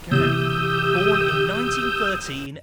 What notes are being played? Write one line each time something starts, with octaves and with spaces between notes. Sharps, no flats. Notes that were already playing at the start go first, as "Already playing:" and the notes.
C3 E3 G4 D#6 E6 G6